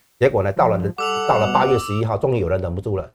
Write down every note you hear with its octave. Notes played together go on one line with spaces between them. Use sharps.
F3
G3 A4 F#5 D6 E6 F7
B2